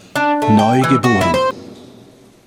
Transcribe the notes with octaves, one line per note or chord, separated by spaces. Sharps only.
D4
A3
G5
E3
F#4
E4
C5